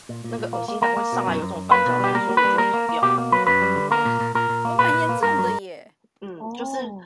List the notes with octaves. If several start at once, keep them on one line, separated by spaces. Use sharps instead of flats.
A#2
A#2
A#2
A#3
A#3
A#3 A#4
A#3
B2
F#2
F#2
F#2
A#3 B4
B2
G3 G4
A#3 A#4
A#3
B4
G3
A#3 A#4
A#3
A#3
B2 G4
A#3
F#3 B4
F#2 B4
G3
D3
A#3 A#4
A#2
A#2
A#2 A#4
A#2
A#3
A#2 B4
A#2
A#3
G2 A#4
F#3